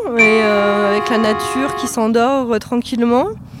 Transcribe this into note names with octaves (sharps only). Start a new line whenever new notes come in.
F4 F#4 G#4 D7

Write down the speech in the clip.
et euh, avec la nature qui s'endort euh, tranquillement.